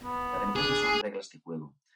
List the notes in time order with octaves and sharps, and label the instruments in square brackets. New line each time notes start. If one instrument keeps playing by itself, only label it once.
[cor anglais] B3
[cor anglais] D4 [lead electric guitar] G#4